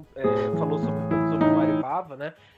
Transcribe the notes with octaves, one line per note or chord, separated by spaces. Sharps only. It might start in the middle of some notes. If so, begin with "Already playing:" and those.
A2 G#4
E3
A2
E3 E4
A2 D#4